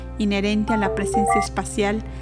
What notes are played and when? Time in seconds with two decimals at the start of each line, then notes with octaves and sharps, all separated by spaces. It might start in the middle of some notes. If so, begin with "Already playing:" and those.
0.68 A5 F6
0.85 A4 E5
0.99 G4
1.14 A#4 G5
1.28 F5 G5 D6 B6 C7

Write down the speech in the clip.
inherente a la presencia espacial